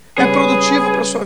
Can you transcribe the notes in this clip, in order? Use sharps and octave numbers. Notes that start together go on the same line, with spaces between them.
C#3 G3 C#4 G#4 B4